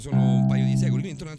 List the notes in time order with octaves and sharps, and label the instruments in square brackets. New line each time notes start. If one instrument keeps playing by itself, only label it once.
[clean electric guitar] C2